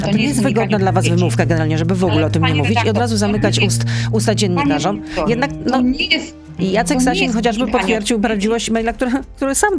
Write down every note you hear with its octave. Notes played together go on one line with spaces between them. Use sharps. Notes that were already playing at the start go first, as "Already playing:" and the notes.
D#3
C3
A#2
G#2
A#2
D#3
D#3
F3